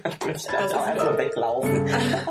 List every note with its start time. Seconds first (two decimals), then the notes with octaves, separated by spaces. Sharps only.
0.48 B5 G#6 A6
0.99 A4 A#4 D#5 E5 D#6 E6
1.63 G2 C#3 A4 C#7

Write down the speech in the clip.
Ich darf auch erstmal weglaufen.